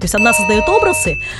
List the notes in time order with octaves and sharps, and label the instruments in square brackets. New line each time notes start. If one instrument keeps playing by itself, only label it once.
[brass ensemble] D#5 A#5 [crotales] E7